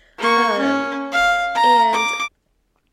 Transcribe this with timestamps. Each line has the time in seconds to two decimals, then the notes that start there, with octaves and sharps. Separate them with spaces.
0.18 A#3 C#6
0.58 C#4
1.12 F5
1.55 A#5
1.93 D6